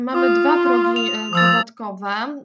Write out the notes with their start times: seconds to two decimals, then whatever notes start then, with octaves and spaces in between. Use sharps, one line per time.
0.15 F4 D#6
0.96 F7
1.33 F3 D#6 E6 A6